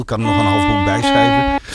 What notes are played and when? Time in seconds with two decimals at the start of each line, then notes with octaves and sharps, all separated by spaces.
0.22 D4
1.01 C#4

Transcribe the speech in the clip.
Ik kan er nog een half boek bijschrijven.